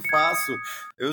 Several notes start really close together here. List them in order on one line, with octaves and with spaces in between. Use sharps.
C#7 G#6 D#6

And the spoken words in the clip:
faço. Eu